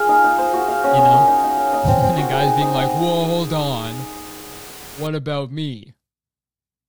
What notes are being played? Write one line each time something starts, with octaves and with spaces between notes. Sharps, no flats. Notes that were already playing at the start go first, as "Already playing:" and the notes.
Already playing: F4 G#4 A#4 F5
D#4
D#4
C5
F#4
F5
C#4
C#5
A#4
D#4
D#4
F5
D#4
C4
C4
F#4
G#4
D#4
D#4
D#5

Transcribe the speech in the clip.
you know, and then guys being like, "Whoa, hold on, what about me?